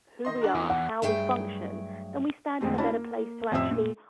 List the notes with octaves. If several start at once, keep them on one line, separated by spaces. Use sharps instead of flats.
D#3 D#5 C6
D4 F#4 A#4
E2 E3
F#5
G2 F#3 A3 G#4 G5
F2 D3 G#3 A3 C4
C#4 D4 E4 F#4 A5 B5
A#3
A1 F2 C4 C5 E5 E6
A#2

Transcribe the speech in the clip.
who we are, how we function, then we stand in a better place to actually